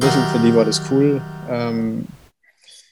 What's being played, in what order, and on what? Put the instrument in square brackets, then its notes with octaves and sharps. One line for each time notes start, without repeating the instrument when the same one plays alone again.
[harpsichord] D#3 F#3 G3 E5 A#5 C6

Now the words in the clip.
bisschen. Für die war das cool. Ähm,